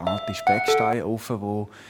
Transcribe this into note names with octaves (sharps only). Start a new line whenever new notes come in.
E5
F#5
A4